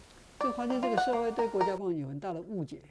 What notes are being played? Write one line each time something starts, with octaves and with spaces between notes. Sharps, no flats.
D5
G3
F4
F#5
A#3
A#4
A#4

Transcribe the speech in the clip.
就发现这个社会对国家公园有很大的误解。